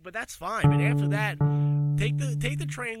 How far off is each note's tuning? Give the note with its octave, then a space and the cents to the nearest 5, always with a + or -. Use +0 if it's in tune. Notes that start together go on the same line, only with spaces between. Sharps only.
D3 -30
D3 -15